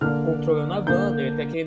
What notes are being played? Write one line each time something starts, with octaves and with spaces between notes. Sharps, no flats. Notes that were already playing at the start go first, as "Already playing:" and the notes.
D3 A#3 D4 F6
D3 A#3 D4 G6